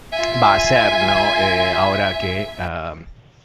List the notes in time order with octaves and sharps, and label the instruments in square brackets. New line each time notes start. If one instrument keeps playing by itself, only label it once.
[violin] F4 G#5 [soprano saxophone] E5